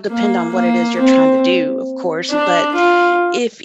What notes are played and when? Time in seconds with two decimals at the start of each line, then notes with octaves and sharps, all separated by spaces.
0.10 A#3
0.54 A#3
0.98 C4
2.30 D4
2.74 F4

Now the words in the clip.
depend on what it is you're trying to do, of course, but if